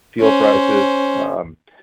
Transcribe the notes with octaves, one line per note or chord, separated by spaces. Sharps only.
C#4 C5